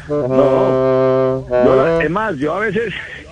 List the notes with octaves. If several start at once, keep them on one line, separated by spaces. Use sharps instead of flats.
D3
B2
C3
B2
C3
E3